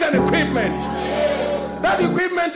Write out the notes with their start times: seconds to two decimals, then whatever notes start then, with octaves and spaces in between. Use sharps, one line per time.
0.13 D2 C#3 F#3
2.00 D3 F3 A#3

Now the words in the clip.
an equipment. That equipment